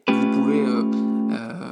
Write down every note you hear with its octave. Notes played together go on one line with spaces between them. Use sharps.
A3 C#4 F4 G4 B4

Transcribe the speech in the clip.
Vous pouvez. euh, euh,